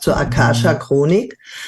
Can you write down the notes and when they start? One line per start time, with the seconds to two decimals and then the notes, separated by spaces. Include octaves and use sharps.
0.07 G3
0.17 E3
0.27 B2
0.36 A#2